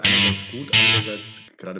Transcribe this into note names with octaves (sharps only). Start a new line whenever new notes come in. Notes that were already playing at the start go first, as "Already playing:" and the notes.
G2
A2